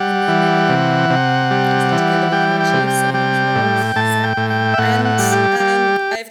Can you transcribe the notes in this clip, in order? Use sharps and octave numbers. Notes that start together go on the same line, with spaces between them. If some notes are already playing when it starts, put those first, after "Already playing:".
Already playing: G3 F#5
E3
C3
C3
G3
E3
G3 G5
G5
C3
G5
G3 G5
A2
A2 A5
G5
A2
G5
E5
A2 F#5
F#5
G3
G4
G3